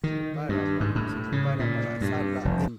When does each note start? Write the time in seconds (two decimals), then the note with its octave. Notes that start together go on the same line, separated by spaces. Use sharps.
0.04 D#3
0.49 G2
0.80 G#2
0.96 A2
1.32 C#3
1.59 A#2
2.01 G2
2.45 F1